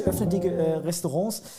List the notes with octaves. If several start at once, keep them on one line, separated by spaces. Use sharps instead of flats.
F2
B2
F3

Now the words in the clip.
öffnet die äh, Restaurants.